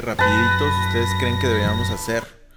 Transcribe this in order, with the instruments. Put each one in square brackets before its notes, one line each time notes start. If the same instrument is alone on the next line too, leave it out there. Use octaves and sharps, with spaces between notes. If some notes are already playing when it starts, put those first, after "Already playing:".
[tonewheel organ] F#2 A#6 [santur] B4 A5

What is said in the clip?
rapiditos ustedes creen que deberíamos hacer?